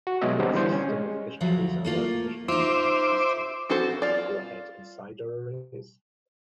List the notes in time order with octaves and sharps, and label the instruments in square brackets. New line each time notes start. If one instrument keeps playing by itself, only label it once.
[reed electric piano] F#4
B2 F#3 G#3 B3 D#5 E5
D3 G3 B3 C4 G4 C5
E3 G3 C5
C#4
G#3
[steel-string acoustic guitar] D2 F3 F#3
A3 A#3 F4
[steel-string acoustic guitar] D#4 F4 [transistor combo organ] C5 E5 D6
[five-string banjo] C4 F#4 A4 C5
F4 D5